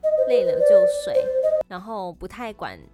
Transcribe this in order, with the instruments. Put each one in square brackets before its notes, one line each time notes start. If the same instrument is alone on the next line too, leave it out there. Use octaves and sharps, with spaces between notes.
[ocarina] D#5
C5
B4
C5
D5
C5
D#5